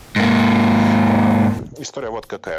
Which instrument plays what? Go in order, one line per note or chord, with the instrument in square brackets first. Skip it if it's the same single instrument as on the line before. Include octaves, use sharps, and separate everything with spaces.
[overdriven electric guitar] G#2 A#3